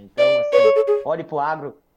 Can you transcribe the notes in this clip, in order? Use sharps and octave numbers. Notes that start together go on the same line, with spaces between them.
D5
B4 C#5
A4
A4
G#4